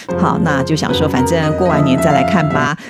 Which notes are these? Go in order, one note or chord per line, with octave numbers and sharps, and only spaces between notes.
F2 C3 F3 G#3 C5
C5
F2 C#3 F#3 B4
A#4
D#5
D#5
D#2 C#3 F3 E5
E5
F5
B2 G3 E5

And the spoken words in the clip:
好，那就想说，反正过完年再来看吧。